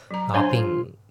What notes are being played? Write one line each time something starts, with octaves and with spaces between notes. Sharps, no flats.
F#3 A#5
D4 C5 C#5 F5 G#5 C6
F4